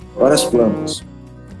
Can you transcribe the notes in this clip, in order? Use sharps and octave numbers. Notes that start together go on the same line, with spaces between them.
D#3 F#3 F#4 C5
F2 D#3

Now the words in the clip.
para as plantas.